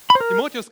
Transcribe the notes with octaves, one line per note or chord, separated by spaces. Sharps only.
B5
C5
A#4